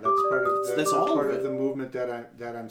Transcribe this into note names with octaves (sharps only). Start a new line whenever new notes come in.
G4 D6
D#6
D5
F6
G4 D#6
D5
G4 D6
D5
G4
D5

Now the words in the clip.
That's part of the, That's all part of of, the movement that I that I'm